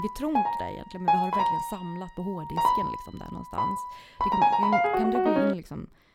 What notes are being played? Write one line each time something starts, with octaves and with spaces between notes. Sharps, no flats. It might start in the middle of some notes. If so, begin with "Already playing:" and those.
Already playing: B5
G#5
A#5
G#5
B5
A#5
A#5
B5
B5
B5
A#5
G#5
A#5
B5
F5
G#4
F#4
F#4
F#4
D#4
C#4